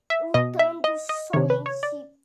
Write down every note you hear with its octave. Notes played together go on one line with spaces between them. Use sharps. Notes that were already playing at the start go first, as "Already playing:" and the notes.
E5
B2 D#5
E5
D#5
D#5
C3 D#3 C#5
B4
C#5
D5